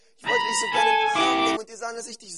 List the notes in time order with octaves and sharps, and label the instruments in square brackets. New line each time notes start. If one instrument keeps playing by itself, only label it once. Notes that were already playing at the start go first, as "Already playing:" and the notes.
[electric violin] A#5 B5
[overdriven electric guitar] A4 [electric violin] G#5
[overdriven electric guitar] E4 G4 [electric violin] D6